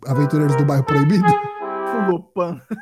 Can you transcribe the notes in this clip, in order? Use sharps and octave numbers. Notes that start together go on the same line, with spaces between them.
G3 C4 E4 G4 B4
A#4
A4
G#4
G3 C4 E4 G4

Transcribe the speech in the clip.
Aventureiros do Bairro Proibido? O Lupan.